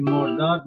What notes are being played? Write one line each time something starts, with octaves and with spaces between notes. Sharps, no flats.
E4 G4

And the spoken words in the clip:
مرداد.